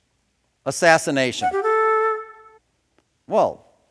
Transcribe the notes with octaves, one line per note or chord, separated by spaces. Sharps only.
F#5
G4
A4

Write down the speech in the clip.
assassination, well,